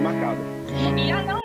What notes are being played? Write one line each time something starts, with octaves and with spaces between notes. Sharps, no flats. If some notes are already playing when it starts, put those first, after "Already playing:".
Already playing: C#3 G#3 C#4 E4
E2 C#3 G3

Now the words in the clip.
marcado. Tá marcado. E ah, não,